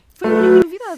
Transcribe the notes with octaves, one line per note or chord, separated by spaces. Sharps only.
A3 B4
F#3